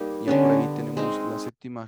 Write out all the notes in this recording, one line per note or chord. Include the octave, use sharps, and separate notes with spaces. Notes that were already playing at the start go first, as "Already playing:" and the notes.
Already playing: G3 A#3 D#4
D3 G3 B3 C#4
G#3 C4 D#4